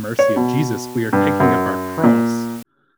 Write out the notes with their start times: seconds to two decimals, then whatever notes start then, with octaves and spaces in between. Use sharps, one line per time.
0.19 C#5
0.36 B2
1.13 G2
1.40 F#2
2.03 A#2